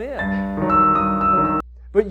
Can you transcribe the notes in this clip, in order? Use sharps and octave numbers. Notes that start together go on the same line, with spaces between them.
G2 A6
D#3 F#3
E6
G2 D#6
E6
D#3 F#3
E6